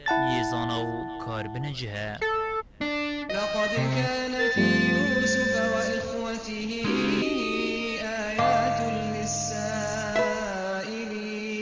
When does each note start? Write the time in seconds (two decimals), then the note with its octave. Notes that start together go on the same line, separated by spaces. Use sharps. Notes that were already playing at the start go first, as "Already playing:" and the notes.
0.06 E4 F#5 A5 A6
2.21 A4
2.81 D4
3.30 D#5
3.77 C3
4.38 A#4 A6
4.56 G2 F3 G3 A3
5.08 C5
6.85 G#3 C#4 D#4 F#4 G4
7.22 D#5
8.38 G#2 D3 D#5 F5 D6
10.16 B4 E5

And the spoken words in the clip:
يزانو كار بنجها. لقد كان في يوسف وإخوته آيات للسائلين.